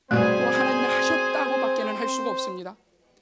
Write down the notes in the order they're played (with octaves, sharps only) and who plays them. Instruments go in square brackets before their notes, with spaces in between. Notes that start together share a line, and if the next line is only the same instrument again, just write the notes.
[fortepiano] G2 B2 G3 [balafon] A3 [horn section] C4 C5 [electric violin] G#4 G#5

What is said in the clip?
또 하나님이 하셨다고 밖에는 할 수가 없습니다.